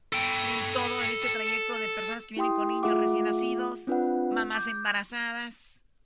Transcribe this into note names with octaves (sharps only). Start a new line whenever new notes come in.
A4 G5
E4 G4 G5 C6 D#6
A3 F4 G#4 E5 F#5 D6
C4 D4 F4 B4 D5 F#5
D6 G6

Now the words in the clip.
Y todo en este trayecto de personas que vienen con niños recién nacidos, mamás embarazadas,